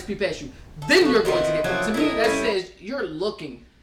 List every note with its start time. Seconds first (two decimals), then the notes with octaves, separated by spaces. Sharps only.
0.82 A4
1.01 F3 F#4
1.25 D#3 B3 C4 E4
1.64 F3 F#3 A#3 E4
1.94 E4 A4 A#4 D#5
2.24 G3 C#4 E4 E5